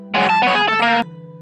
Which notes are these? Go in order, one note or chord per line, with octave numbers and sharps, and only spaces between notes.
F#3 G#3
A5
B3 C#5
G#4
A4
A#3